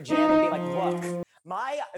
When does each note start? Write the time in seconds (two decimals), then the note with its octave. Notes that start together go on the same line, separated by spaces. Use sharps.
0.12 D#4
0.49 F3